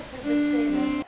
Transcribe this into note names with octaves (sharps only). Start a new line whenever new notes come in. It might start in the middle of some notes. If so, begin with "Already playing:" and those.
D4
C4